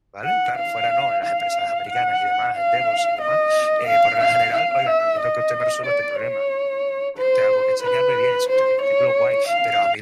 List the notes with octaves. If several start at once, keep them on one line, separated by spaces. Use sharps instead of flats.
F#5
F5
F5
F#5
F5
D#5
F5
F5
F5
E5
D#5
D5
C#5
C5
B4
C5
C#5
F5